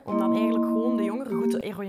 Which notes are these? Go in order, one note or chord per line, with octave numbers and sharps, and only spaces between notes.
A#3 E4 D#5 C6
A#3 G4